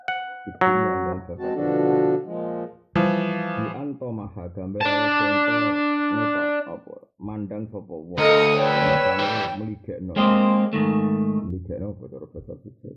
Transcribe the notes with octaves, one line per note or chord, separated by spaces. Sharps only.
F#5
F#3
G#3 C4 F#4 A5
B2 D3 F3 D4 F#4 A4
A#2 F3 G#3
E3 F3 G3
D4 A5
D2 A4 A#4 D#5 F5 D#6 C#7
B4 C#5 D5 G5 E6
E3 G3 G5
G#3 A#3 C4 G4 C5 D#5
G#2 D#3 A3